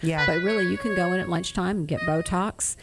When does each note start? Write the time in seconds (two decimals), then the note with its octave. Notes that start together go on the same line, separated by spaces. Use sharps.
0.17 B4
0.47 C#5
0.77 C#5
1.97 D#5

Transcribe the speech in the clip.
Yeah. But really, you can go in at lunchtime and get Botox.